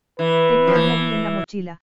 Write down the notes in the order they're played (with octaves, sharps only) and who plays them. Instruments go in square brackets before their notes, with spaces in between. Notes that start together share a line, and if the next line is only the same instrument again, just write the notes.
[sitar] E3 [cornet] B4
[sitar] F3
E3